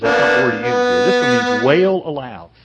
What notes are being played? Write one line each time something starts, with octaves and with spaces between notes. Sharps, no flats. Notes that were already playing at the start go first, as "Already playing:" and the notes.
A#3 B3 D4
B3